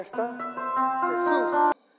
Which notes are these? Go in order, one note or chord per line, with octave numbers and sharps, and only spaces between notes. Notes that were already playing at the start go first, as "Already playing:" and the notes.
B3
E5
C5
C4
F4
D#4
D4